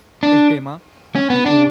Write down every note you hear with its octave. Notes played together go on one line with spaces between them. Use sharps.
D4
C#4
B3
D4